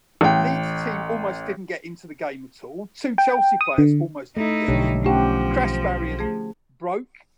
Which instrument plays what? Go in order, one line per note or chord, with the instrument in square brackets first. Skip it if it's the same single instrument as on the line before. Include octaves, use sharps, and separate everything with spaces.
[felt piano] A1 G5
[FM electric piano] G5
D#6
D3
[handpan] A3 [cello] D#4 E4
[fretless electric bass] B1 [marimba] D3 F3 [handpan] D4 G4 C#5
[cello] F3 [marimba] A3 C#4 [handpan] D#4 G4 F#5
[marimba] A3 G#4